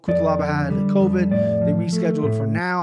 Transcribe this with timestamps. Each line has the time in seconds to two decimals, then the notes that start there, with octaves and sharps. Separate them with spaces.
0.08 F2 D5
0.39 D3
0.70 G3
1.00 F2
1.31 A2 D5
1.61 F3
1.93 A3
2.23 A2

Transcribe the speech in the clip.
Cutelaba had COVID. They rescheduled for now.